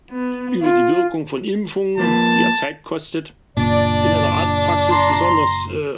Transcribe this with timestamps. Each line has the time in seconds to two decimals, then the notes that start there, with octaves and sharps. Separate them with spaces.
0.11 B3
0.62 F4
1.98 F3 A#3 B4 A5
3.57 F#1 A#2 D4 D5
4.91 A#5 C6